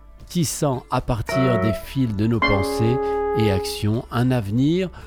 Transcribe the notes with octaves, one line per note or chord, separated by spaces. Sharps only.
F#3 A#4 E5
C#4 G#4 D5 C6